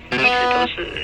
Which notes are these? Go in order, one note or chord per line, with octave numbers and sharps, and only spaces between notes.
B2
C3
B3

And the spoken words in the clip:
一直都是